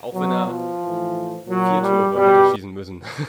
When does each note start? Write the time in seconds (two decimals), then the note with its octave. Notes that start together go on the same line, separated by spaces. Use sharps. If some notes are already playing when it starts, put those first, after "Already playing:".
0.14 B2 F#3
0.47 F3
0.81 A2 E3
1.48 A#2 F#3
1.81 G3
2.15 B2 G3